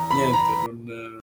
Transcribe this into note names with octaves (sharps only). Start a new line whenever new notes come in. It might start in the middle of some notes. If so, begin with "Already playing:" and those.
Already playing: E2 A#5
B5
A#5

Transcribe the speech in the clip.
niente, non...